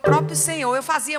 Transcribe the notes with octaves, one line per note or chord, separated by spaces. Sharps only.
D3 D#3 G4 C5 D5